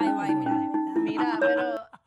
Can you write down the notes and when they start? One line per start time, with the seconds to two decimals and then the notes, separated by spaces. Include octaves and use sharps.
0.01 D#4
0.07 C#4
0.29 D#4
0.46 C#4
0.51 D#4
0.74 D#4
0.96 E4
1.19 D#4
1.42 C#5